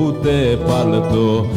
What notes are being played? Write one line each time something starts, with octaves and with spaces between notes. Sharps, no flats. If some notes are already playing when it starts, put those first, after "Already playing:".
E3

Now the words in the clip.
ούτε παλτό.